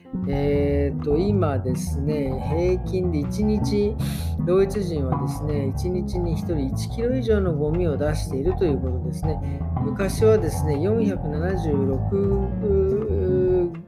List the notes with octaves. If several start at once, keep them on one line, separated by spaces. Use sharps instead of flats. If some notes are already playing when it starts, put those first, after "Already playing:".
F#3 B3
F#1
E2 B2 F#3
D#2
D#3 G#3 B3
A1
G#2 D#3 G#3
F#2
D#3 F#3 B3
D#2
D#3 A3 C#4
E1
E2 C#3
B1
A2 E3
E2
B2 F#3
C#2
B2 A3 C#4
C#2
C#3 E3 G#3
E2
D#3 G#3 B3
F#1
F#2 D#3
E2
C#3 E3 A3
G#1
G#2 E3 A3
C#2
C#3 G#3
G#1
F#2 D#3 G#3
B1
A2 E3 A3
B1
B2 A3
D#2
C#3 E3 B3
G#1
F#2 E3
G#1
F#2 D#3
E1
D#2 C#3 F#3
E2
D#3 F#3
F#1
E2 C#3
E2
B2 G#3 B3
A1
G#2 E3
E1
E2 C#3
G#2
F#3 C#4
E1
E2 D#3
G#1
G#2 F#3 A3
G#1
F#2 E3
B1
A2 F#3
D#2
C#3 F#3 A3
E2
C#3 G#3 C#4
E1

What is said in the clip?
えー、と今ですね、平均で1日、ドイツ人はですね、1日に1人1キロ以上のゴミを出しているということですね。昔はですね、476、